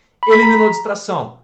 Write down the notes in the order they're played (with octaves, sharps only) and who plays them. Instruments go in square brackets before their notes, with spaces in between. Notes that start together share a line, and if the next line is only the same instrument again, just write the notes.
[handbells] B5
B6
A#5